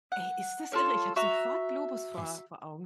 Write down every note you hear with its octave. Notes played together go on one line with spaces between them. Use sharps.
F#5
F4 A4 A#4 C#5
F#4 E5 A#5